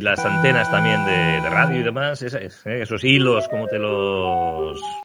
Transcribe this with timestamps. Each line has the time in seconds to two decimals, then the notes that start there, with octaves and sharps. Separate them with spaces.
0.18 E3 B4 F#5 G5
3.14 F#4
3.35 E5
3.49 D#5
3.65 C5
3.88 G4
4.24 F#5
4.57 G4
4.82 G#5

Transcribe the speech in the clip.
las antenas también de, de radio y demás, ¿eh? esos hilos, ¿cómo te los